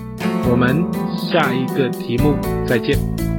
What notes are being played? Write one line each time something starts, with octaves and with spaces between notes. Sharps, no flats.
F3 F#3 A3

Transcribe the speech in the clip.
我们下一个题目再见。